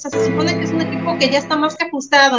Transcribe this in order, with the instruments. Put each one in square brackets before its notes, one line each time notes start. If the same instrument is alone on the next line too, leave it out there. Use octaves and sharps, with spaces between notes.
[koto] A2 C#4 B4 [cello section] E3 F3 G#3 [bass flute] C4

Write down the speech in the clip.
O sea, se supone que es un equipo que ya está más que ajustado.